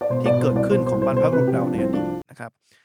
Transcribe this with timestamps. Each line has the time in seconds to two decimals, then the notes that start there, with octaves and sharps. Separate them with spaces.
0.01 D5
0.10 B2 C5
0.26 B2 D5
0.41 C5
0.51 C2 D5
0.71 B2 C5
0.86 C5
0.92 C2
1.02 C5
1.12 B2 C5
1.32 C3 B4
1.47 G4
1.53 F3
1.63 D4
1.74 C2 C4
1.93 F3 D4